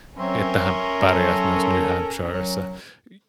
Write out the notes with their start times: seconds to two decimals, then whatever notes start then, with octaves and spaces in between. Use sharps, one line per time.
0.18 F#3 C4 C#4 A#4 C#5 E5 C6
1.01 F#3 A4
2.33 F#3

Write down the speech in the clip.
että hän pärjäisi myös New Hampshireissa,